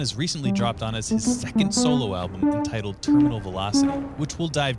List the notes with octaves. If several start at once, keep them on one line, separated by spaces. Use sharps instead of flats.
G3
A3
B3
A3
G3
B3
D4
D4
C#4